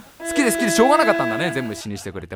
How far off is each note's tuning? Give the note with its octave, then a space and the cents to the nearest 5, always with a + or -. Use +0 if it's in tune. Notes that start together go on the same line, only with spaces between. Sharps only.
E4 +20